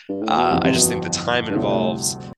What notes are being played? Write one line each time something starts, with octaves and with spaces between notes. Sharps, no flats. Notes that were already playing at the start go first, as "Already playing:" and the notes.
G2
A2
B2
G1 F2 C3 E3
C3
B2
G2
D2 A2 C3 G3